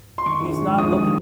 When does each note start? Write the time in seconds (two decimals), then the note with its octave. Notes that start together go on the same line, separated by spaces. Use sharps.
0.18 C6
0.26 D#3 C#6
0.44 A#1
0.61 G#2
0.78 A#1 D#6
0.95 D#3